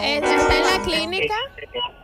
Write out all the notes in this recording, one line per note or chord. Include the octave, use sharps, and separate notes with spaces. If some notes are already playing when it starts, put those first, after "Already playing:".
C4 D4 D#4 F#4 A#4 B4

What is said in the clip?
Eh, usted tiene ¿Está en la clínica?